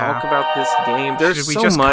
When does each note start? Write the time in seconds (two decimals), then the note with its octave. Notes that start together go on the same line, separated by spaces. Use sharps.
0.13 B4 D5 D#5 F#5 G5 A#5